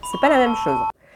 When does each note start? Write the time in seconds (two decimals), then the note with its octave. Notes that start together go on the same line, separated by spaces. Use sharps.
0.03 B5
0.13 C#6
0.25 E6
0.36 C#6
0.47 A5
0.68 A5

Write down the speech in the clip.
C'est pas la même chose.